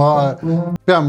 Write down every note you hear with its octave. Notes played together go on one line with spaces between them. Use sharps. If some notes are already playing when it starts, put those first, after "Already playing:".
F3
E3
F3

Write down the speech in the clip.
ma pean